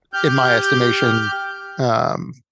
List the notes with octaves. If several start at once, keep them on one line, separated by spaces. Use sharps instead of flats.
G4 F6 G6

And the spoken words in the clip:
in my estimation, um,